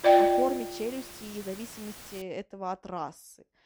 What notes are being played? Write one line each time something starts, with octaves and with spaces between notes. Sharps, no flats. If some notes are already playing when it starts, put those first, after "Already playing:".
F4 D5 D#5 G5